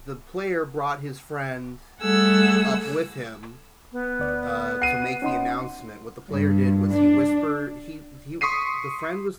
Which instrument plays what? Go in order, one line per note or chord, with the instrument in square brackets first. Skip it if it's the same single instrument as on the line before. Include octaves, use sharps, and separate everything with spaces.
[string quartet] G3 A3 G#4 A4 F#5 E6
[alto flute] B3
[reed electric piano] D2 D5
[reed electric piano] F#5 [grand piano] C7 D#7
[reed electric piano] C#4 D#4 C6 [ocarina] F#5
[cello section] G2
D4
[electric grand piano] C6 C#6 D#6 B6 C7 D#7